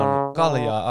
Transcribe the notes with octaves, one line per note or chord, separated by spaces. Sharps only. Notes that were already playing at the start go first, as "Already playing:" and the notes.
Already playing: C#3
D3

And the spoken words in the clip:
on kaljaa